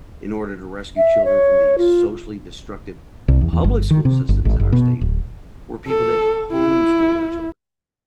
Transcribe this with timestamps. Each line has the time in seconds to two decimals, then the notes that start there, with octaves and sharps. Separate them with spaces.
0.97 E5
1.25 C#5
1.78 F4
3.28 C2
3.41 E2
3.53 E2
3.64 G1
3.91 D#3
4.05 C3
4.29 G1
4.45 G#1
4.60 F#1
4.73 B2
5.01 D1
5.87 A4
6.52 E4